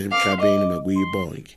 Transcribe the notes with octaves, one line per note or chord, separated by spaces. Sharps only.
F5 D6
C6
D#5 D6
C6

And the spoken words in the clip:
emhlabeni makuyibonge.